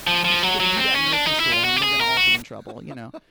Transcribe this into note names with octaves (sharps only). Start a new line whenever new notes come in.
F3
F3
F#3
F#3
C4
C#4
D4
D#4
E4
F4
F#4
G4
G#4
A#4
F#4